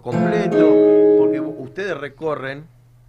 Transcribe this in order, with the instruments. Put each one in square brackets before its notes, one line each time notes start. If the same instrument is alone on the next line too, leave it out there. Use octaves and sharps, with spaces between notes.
[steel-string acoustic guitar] E3 F3 A3
[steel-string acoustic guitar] E3 D#4 C#5 [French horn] G#4